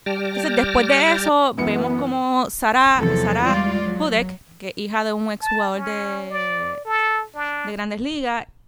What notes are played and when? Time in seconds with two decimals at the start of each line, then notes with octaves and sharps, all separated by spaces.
0.06 G3 G5 A5 D6 F6 A#6
1.57 F#2 E3 B3 C#7
2.97 E2 C3 F3 F#3 A4
3.44 G3 G#3 F4 D5
3.84 F#3
5.42 A5
5.74 C#4
6.30 D5
6.85 A4
7.34 D4